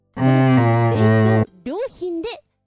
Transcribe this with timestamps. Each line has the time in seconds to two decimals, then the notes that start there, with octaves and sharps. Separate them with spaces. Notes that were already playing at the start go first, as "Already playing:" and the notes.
0.19 C3
0.58 A#2
0.98 A2